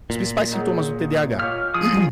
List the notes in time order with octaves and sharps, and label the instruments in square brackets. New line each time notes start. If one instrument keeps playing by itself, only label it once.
[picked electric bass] A#2
[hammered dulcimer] F#3 G#3 D#4
[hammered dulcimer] F4 G4 C#5 [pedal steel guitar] F6
[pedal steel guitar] F3 G#4 D#6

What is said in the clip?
Os principais sintomas do TDAH.